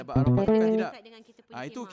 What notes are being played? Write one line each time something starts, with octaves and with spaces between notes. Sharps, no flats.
C3
B2
G3
A3